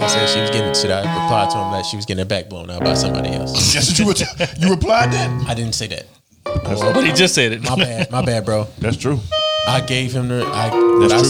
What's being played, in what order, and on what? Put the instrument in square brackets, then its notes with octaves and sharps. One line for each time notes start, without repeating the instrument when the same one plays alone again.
[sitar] C#3 G#3
E3
[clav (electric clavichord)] C2 D#5
B2
[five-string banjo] D5
A4
C5
G4
C4
[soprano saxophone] D#5
[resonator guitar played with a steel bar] D3 F#4
D5 F#5 A5
[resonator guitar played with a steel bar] B3 A#4 A#5 [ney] F4